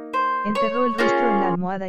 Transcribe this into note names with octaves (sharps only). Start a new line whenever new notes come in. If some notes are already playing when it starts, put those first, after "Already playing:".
Already playing: A#3 D#4
C5
C#5
A#3 C#4 F4 G#4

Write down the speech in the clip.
Enterró el rostro en la almohada